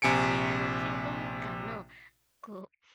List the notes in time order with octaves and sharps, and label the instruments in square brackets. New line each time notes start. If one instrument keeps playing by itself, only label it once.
[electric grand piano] A#1 C3 G#5 C#7 D7